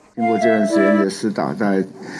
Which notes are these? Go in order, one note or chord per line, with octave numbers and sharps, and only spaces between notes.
F5
E5
E4 D5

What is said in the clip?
经过这段时间的试打，在